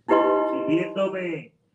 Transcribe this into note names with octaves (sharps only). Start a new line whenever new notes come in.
D#4 E4 G4 B4 D#5 C6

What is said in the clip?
sirviéndome